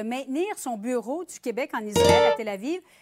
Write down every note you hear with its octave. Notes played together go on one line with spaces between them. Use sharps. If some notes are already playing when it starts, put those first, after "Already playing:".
A4 A#4 C#5 D5